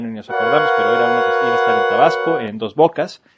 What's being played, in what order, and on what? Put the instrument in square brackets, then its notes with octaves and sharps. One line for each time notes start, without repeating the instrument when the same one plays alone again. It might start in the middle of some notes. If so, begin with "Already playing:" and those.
[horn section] F#4 A#4 B4 C#5 F5 F#5